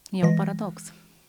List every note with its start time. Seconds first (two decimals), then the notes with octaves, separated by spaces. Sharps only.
0.23 E3 G#3 A#6